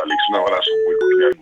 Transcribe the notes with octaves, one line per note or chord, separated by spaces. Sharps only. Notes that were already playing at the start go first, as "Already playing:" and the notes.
G#5
D#5
A4
F#4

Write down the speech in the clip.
Alex, un abrazo muy cordial,